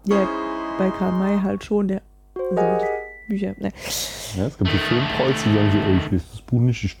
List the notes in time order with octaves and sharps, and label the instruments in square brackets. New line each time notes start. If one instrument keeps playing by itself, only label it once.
[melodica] G#3 D#4 C6 [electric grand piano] C#4 G#4 C5 [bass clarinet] E4 [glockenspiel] C#6
[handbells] F#4 C5
G4 G#4 A#4 D#5 F#5 G#5
B6
[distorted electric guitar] D#3 A3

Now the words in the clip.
Ja, bei Karl May halt schon, der, also die Bücher, ne. Ja, es gibt die Filmprolls, die sagen so, ey, ich lese das Buch nicht, ich